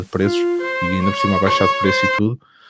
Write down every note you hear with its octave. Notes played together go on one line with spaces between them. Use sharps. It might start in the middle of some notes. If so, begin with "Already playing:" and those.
F4
C5
C#5
C#5
C5